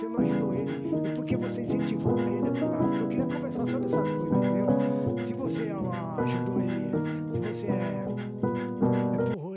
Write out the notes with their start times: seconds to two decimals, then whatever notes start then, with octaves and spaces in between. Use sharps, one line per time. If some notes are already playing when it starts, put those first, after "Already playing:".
Already playing: E4
0.17 C#3 E3 G3 B3
0.55 C#3 E3 A#3
0.85 E4
0.92 D#3 A#3 D#4
1.30 A#2 G3 A#3
1.68 C#3 E3 G#3 B3
2.05 A#2 G#3 B3
2.42 B2 A#3 C#4
2.61 D#4
2.80 C#3 G3 B3 E4
3.17 C#3 E3 G3 B3
3.55 B2 G#3 B3 G#4
3.68 E4
3.80 G4
3.93 D#3 G#3 B3 B4
4.30 B2 G3 B3
4.68 C#3 G#3 B3 C#5
5.06 A#2 G#3 B3
5.43 C#3 E3 A#3
5.81 B2 G3 B3
6.18 B2 A#3 B4
6.56 B2 G3 B3
6.93 D#3 A#3 A#4
7.30 A#2 A#3
7.68 B2 G3 B3 B4
8.06 B2 G#3 B3
8.43 A#2 G3 B3 B4
8.80 B2 G3 A#3
9.18 B2 A#4